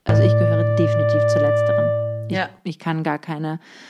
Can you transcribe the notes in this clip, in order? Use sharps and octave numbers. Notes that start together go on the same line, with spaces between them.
A2 D5